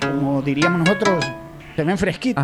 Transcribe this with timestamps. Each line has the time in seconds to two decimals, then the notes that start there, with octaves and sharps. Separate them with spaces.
0.02 C#3
0.62 F4
0.86 C#5
1.05 E4
1.21 G#5